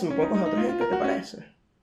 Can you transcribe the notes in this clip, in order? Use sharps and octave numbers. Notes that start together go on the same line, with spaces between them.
C#4
D#4
D#4
D#4
F4
F4
A#4
F#4
C#4